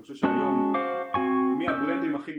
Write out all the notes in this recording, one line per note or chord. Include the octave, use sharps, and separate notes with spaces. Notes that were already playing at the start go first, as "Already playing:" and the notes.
G#3 C#4 F#4 A5 F#6
F#4 C5 F5 D6
C4 F#4 G#5 C#6
C#4 E6 G6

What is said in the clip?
חושב שהיום מהברנדים הכי